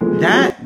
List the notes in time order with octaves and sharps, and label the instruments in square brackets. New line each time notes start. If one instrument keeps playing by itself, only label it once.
[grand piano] F3 B3 F4 A4 [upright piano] G#3
[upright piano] F#3